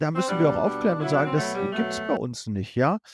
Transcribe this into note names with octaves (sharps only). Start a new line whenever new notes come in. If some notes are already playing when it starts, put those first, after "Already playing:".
C4
B2 G3 D4
B2 G3
B2 F#3 E4
D4
C4
B2 F#3 A3
G3
B2 F#3 A3